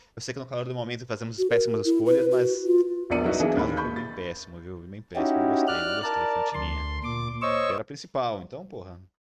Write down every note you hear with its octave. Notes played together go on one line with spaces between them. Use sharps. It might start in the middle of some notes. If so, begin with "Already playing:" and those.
F#4
A#4
E4
B4
F#4
F4
E1 A#1 E2 D5 C#7 D#7
F#3 B3 D#4 E4 F#4
E3 A#3 D4 G#4
D#2 B5
B5 C#6 G6
A6
C#4 D#4 E4 F#4 G4
D5 F6 F#6
A#4 D5 A5
D2 C6
A#2 D6
C5 C#5 D#5 C#6 E6